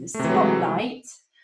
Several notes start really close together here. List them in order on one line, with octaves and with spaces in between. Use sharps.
A3 C3 E3 F#3 G#3